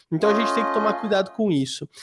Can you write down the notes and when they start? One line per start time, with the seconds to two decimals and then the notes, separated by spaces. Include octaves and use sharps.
0.22 A3 C#4 F4 D#5